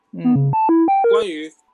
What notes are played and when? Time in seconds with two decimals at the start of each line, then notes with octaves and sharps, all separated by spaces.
0.24 B3
0.36 C#3
0.53 A5
0.69 E4
0.88 G5
1.04 A#4